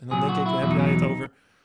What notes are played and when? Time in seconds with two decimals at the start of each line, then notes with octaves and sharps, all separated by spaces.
0.11 A#2 F#3 G#4
0.29 F#4
0.46 E4
0.62 E2 B2 F#3 E4
0.70 D#4
0.79 C#4
0.87 D#4